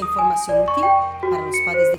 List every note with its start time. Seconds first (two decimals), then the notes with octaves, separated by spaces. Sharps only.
0.02 D#6
0.19 G#5
0.49 D5
0.68 C#6
0.83 G5
1.23 F#4
1.54 C#7
1.74 C5